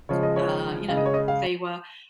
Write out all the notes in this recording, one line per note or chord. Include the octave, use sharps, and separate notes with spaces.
C#3 F3 G#3 C#5
D#5
C#5
C#3 G#3 F5
D#5
C#5
D#5
F5